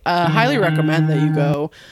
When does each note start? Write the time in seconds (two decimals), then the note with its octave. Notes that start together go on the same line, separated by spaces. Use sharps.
0.24 D#3
0.43 D3
0.62 D#3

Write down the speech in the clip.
Uh, highly recommend that you go.